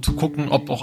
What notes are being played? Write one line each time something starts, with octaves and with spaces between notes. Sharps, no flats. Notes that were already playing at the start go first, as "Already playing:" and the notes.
D3